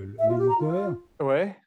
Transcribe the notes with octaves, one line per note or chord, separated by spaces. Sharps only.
E5
F4
G4
A#5
F4